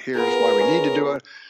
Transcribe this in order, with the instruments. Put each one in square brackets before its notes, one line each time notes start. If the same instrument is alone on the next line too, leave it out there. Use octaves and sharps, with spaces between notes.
[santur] B3 F4 G#4 [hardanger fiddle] A#4
[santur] G#3 C#4 G#4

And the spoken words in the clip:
Here's why we need to do it.